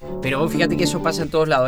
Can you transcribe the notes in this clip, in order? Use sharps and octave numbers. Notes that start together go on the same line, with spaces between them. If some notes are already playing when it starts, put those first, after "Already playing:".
Already playing: D2
F#3
F#3
A3
D3
D2
D4
G3